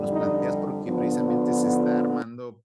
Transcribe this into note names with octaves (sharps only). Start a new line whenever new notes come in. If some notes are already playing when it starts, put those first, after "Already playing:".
Already playing: F2 D3 G3
D#4
D3 F3 B3 D4
F4
D#4